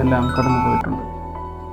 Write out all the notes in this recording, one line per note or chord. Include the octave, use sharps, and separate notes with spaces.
E6
F#6
A5
C#7
G#5